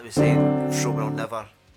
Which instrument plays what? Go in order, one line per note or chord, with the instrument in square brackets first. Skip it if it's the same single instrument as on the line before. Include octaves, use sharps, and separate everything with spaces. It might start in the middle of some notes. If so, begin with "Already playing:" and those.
[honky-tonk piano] D3 F#3 [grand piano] C4 D4